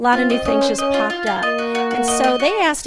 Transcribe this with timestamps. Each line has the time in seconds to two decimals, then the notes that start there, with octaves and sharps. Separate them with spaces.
0.13 C4 F4
0.30 D#5
0.45 C#4 D#5
0.61 C5
0.78 C#4 D#5
0.94 F4
1.10 F4
1.27 F4
1.42 A#3 D#5
1.59 F#4
1.75 F#4
1.91 F#4
2.08 D#5
2.24 D#5
2.40 F#4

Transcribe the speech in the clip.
lot of new things just popped up. And so they asked